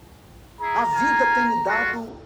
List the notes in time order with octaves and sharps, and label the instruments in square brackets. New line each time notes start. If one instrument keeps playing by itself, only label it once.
[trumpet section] E4 G#4 [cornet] A#5
[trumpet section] A#3 F4 G#5
F4 F#4